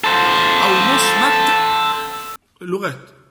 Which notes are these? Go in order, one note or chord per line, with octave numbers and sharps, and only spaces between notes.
A4 C5